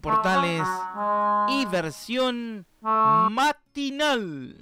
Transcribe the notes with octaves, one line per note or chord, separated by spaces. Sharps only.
A3
C#4
F#3
G#3
A3